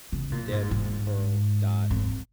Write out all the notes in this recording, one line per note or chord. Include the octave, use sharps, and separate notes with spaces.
C#3
A#2
G#2
G#2
F2